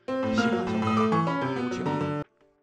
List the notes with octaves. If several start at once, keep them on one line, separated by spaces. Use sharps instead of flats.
C4
A2
A#3 F6
F#3
A2
A2
D#6
A3 D6
E3 C#6
C#4 B5
C3
B3
F#3
D3 A#5
D3